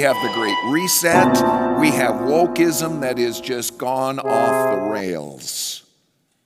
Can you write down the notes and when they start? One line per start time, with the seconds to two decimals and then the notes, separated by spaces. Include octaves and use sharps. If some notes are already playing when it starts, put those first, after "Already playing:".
0.11 B5
1.12 A#1 B3 C4 F#4 A5 A#5
4.23 C3 G#4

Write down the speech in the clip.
have the Great Reset, we have wokeism that is just gone off the rails